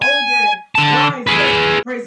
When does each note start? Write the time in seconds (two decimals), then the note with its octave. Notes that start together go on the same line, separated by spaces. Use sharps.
0.02 G#5
0.75 D3 A5
1.27 G#4 B4